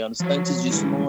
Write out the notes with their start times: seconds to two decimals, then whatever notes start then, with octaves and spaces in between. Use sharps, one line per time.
0.20 F3 F#3 C#5
0.70 A2 D3 E3 G3 G#3